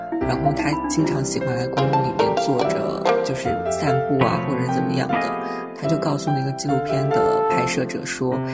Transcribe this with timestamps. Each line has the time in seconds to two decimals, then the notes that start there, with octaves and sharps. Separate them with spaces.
0.12 E4
0.33 F#5
0.45 F5
0.59 D#4
0.73 B5
0.84 D4
1.05 F4
1.77 E4 F4 G#4
1.93 A5
2.19 A3 A#4 D5
2.37 F5
2.59 F#4 D5
3.05 F3 F#3 A#3
4.21 C3 F3 F#3 C4 B4 C#5
5.13 B3 D4 G4 G#4 D#5 G#5
7.08 A4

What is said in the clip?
然后他经常喜欢来公墓里面坐着，就是散步啊，或者怎么样的。他就告诉那个纪录片的拍摄者说，